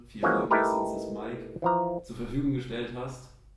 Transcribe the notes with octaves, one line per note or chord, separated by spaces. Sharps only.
E3 F3 G#3 A#3 C#4 F#4
A3 D#4 E4 G4 A#4 B4
E3 F3 A#5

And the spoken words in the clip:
Vielen Dank, dass du uns das Mic zur Verfügung gestellt hast.